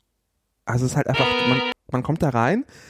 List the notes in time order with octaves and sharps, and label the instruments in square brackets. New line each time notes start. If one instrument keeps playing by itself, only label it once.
[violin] B3 A#4